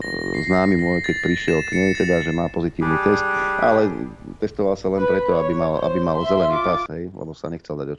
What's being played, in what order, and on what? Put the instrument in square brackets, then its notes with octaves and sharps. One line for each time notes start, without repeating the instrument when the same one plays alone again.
[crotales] A#6
C7
A#6
A6
E7
C#7
A6
[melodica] G3 D4 G4 G#4
[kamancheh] B4 B5
C#5
C5
E5 C6
F4 D6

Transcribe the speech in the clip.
známy môj, keď prišiel k nej, teda, že má pozitívny test, ale testoval sa len preto, aby mal, aby mal zelený pas, hej, lebo sa nechcel dať